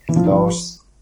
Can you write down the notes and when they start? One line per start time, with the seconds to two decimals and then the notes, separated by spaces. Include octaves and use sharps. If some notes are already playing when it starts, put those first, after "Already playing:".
0.09 E3
0.16 F3
0.24 D#4
0.31 F3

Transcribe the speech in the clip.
2,